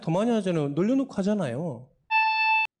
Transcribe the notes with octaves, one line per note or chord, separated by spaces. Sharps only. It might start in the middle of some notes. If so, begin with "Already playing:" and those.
A5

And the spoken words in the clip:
더 많이 하잖아요. 늘려놓고 하잖아요.